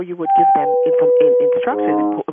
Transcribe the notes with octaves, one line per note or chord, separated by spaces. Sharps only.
G5
B4
G#2